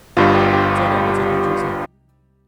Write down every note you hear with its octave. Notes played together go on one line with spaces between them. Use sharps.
G1 G2 G3 F4
G4
G4